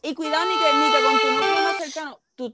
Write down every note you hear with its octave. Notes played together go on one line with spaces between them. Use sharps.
A4
G4
G4